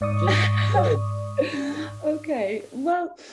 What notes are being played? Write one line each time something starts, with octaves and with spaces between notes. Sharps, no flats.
G#2 D5 C#6 D#6